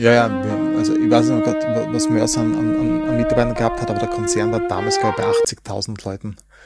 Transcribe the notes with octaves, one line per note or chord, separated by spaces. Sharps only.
C4
D#4
D#4
F4
G4
C5
A#4